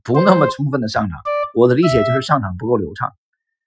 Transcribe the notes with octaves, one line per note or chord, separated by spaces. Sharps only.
C5
D5
E5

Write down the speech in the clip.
不那么充分的上涨，我的理解就是上涨不够流畅